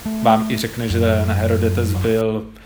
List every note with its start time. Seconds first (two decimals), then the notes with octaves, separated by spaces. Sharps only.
0.06 A3
0.90 F#2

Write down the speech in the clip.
vám i řekne, že ten Herodotes byl